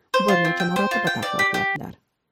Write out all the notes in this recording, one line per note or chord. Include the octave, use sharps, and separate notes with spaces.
C5
F4
C4
G5
C5
F4
G5
D5
G4
G4